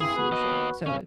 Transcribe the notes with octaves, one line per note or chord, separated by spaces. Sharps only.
G2 C4 E4 G#4
B3 F#4 B4
D#2 D#5
G2 C#4